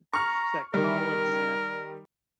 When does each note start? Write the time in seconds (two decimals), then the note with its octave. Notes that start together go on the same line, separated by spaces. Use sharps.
0.13 A#5 C#6 F6
0.74 D#3 G3 A#4